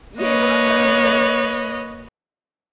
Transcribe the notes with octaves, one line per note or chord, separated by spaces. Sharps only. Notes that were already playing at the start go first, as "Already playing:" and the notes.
A#3 B4 C#5 D#5